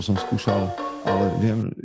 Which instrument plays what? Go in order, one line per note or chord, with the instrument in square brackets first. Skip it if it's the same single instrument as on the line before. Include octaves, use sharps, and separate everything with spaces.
[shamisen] F#3 B3
F4 F#4 D5
D4 C#5
F4 A#4 C5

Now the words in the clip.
som skúšal, ale viem,